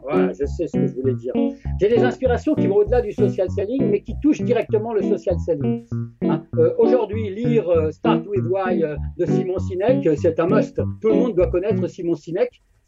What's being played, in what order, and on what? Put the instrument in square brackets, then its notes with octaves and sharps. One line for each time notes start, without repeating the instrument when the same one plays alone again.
[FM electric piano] F#3 C#4 F#4
C#2
C#3 F#3 B3
A#2
A#3 C#4
C#2
B2 A#3 C#4 F#4
E2
B2 F#3 A#3 D4
B1
B2 G3 B3
F#2
C#3 G3 A#3 E4
B1
B2 G3
A#2
G3 A#3 E4
E2
B2 A#3
A#2
F#3 A#3 E4
A#2
A#3 D4 F#4
G2
D3 A#3
F#2
E3 A#3 E4
A#2
G3 A#3
D2
D3 G3 B3 F#4
F#2
C#3 G3 C#4
G2
D3 F#3 A#3 C#4
G2
F#3 C#4 E4
B1
A#2 F#3